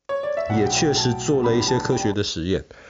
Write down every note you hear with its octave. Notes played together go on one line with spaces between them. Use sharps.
C#5
D5
E5
B1 A2 F#3 F#5
G5
G5
A5
A1 A2 G3 B3 D4 B5
A5
G5